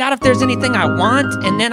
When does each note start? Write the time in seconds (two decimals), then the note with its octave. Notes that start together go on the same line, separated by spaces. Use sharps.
0.21 G#2 G3 C4 D#4 C#6
0.42 D#6
0.62 F6
0.83 G#2 G3 C4 D#4 F6
1.04 G6
1.24 F6
1.44 D#3 G#3 C4 D#4 C6